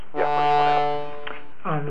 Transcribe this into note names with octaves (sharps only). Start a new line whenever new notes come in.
D3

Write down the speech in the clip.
Yeah, what did you want to ask? Um,